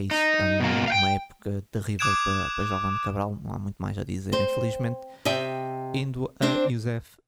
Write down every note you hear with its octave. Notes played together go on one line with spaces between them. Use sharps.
D#4
B2 A#3
F5 G5
D6 D#6 F#6 G#6 D7 E7
C4 C5
C3 D#5 E5 G5
C4 D4 C5